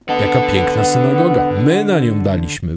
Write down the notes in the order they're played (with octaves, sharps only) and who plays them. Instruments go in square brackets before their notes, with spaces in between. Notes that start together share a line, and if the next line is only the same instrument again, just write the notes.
[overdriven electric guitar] D3 A4 [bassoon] B3 [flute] F#5